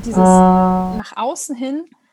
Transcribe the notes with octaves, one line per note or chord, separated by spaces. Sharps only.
F#3